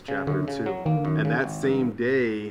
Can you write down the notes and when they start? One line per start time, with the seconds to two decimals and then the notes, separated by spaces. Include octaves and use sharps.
0.08 C#3
0.27 F#2 D3
0.48 C#3
0.66 F#3
0.86 D#3 A#3
0.96 D3
1.05 F#2 D#3
1.25 C#3
1.44 G#1
1.63 G2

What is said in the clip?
chapter 2. And that same day,